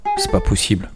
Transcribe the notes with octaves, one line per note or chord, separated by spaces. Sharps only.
G#4
G4
A4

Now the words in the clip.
C'est pas possible.